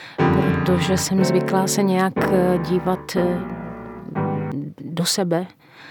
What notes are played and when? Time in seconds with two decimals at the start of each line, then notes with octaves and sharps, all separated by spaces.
0.18 F#1 F2 D3 G3
1.18 D3 F#3 A3 C4
2.16 D2 D3 G3 B3 D#4
3.16 B1 A#2 G3
4.15 G#2 D#3 G3 B3